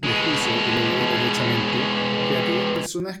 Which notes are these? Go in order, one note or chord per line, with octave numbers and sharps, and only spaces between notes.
B2 G#3